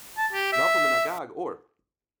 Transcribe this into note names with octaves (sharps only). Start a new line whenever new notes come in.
A5
G4
E5